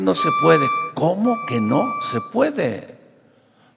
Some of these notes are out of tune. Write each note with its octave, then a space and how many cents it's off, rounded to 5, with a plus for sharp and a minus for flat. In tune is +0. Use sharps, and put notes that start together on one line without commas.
D6 -5
D6 -15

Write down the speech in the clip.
no se puede. ¿Cómo que no se puede?